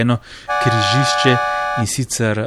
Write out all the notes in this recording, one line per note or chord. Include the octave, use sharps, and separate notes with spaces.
D5 F#5 G#5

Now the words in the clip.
eno križišče in sicer